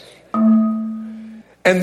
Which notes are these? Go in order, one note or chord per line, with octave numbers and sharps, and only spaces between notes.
A3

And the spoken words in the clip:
And